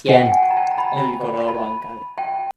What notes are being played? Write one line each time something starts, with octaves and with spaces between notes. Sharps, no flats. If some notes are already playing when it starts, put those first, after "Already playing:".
F#5 G#5
G5 A5
F#5 G#5
A5
A#5
G5 A5
A#5
A5 B5
A5 B5
G5 A5